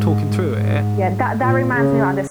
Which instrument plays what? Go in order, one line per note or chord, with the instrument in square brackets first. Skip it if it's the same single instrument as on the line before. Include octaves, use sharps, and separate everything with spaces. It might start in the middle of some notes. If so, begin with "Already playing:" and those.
Already playing: [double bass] G#2
G#2
A#2
C#3